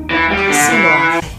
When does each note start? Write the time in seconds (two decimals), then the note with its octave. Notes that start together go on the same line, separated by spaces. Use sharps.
0.11 E3
0.30 G3
0.50 D3
0.69 E3